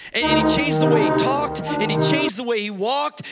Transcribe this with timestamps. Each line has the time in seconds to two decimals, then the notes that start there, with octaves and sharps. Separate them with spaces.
0.22 D2 D#4
0.37 D#3
0.52 D#3
0.65 D#3
0.79 C3 D#4
0.88 D4
0.93 D2 D#4
1.08 C3
1.23 D2
1.38 D#3
1.52 D2
1.66 D2 D4
1.80 D#3
1.94 C3 D#4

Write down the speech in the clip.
And, and, he changed the way he talked and he changed the way he walked.